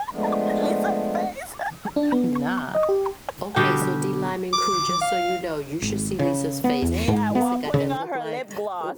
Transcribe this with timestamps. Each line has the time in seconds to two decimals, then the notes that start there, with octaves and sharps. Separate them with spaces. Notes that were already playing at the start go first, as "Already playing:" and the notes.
0.13 F3 G#3 A3 B3 D4
1.96 D4
2.12 B3
2.75 D#5
2.89 G4
3.56 B2 D3 G3 G4
4.53 D6
5.01 F5
5.82 G#1
6.19 C#3
6.64 B3
6.82 E2
7.08 G#2
7.35 B3
7.74 C#3